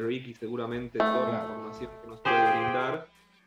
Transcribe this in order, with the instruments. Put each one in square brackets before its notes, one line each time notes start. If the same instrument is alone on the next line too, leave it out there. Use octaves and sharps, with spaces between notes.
[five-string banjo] A3
[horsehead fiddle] F4 G5 [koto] G4 G#4 C5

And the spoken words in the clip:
Ricky, seguramente toda la información que nos puede brindar.